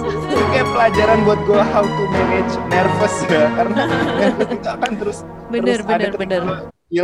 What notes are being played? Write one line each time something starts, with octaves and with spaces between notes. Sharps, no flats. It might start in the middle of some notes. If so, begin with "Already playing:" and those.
Already playing: D#2 D#3 A#3 C#6
F#2 C#3 G#3 C#6
C#6
E2 D#3 G#3 B5
D#2 D#3 A#3
B5
E2 B2 F#3 A#3
G#2 D#3 F#3 A#5
C#5
A#2 A#3 A#4
F#2 E3 A#3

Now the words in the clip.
itu kayak pelajaran buat gue how to manage nervous ya, karena nervous itu akan terus Bener, terus ada bener, ketika bener.